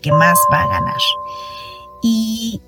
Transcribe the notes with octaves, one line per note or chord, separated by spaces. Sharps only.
D5 C6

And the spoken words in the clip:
que más va a ganar. Y,